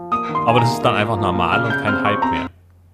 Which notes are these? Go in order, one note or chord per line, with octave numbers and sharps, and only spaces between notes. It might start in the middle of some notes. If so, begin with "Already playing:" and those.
Already playing: F3
A#3 D#6
D#3
C6
D#3 G#5
A#5
A#3
A#2
A#2
F3
A#3
C#3 F6
C#3 G6
C4 F6
C4 C#6
C4 A#5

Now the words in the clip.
Aber das ist dann einfach normal und kein Hype mehr.